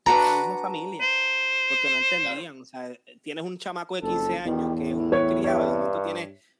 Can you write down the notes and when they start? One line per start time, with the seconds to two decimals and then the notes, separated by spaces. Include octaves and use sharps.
0.06 D4 F#4 B4 A#5
1.01 C5
4.03 F#1 F2 A4
4.45 E2 B2 D#3 G4
4.74 A2
5.12 B4 C#5
5.44 G2 C#5 E5